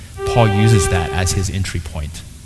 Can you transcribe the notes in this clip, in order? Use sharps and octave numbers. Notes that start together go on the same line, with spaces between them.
G4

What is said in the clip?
Paul uses that as his entry point